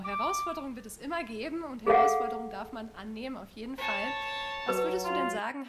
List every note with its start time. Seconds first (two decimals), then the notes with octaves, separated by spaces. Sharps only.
0.05 D6
1.87 G#4 A4 F5 F#5
3.78 C#5 A5
4.69 F#3 B4
5.05 F4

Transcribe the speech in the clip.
Herausforderungen wird es immer geben und ja. Herausforderungen darf man annehmen, auf jeden Fall. Was würdest du denn sagen,